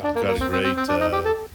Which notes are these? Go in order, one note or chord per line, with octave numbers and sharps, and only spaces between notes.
D4
A#3
A#3
C4
C4
C4
C4
D4
D#4
G4
A4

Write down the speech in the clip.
got a great uh,